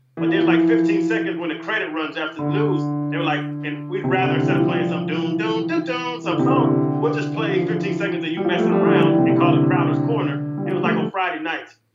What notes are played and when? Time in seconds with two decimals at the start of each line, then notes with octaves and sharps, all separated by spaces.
0.17 E3
0.28 F3
0.41 E3
2.39 D3
4.04 C3
4.22 D3
4.41 E3
4.49 G3
4.59 F3
5.15 E3
6.24 E3
6.31 D3
6.39 C3
6.47 D3
7.35 E3
7.49 F3
7.62 E3
8.37 G3
8.45 F3
8.58 A3
8.72 G3
8.82 E3
8.87 D3
9.00 E3
9.19 C3
9.29 C3
9.38 D3
10.57 G3
10.65 F3
10.84 A3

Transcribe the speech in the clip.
But there's like 15 seconds when the credit runs after the news. They were like, and we'd rather instead of playing some doom doom doom doom some song, we'll just play 15 seconds of you messing around and call it Crowder's Corner. And It was like on Friday nights.